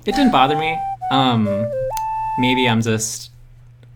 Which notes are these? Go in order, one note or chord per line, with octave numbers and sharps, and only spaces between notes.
G5
F#5
G5
F#5
D5
D5
C5
A5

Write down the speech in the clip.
it didn't bother me. Um, maybe I'm just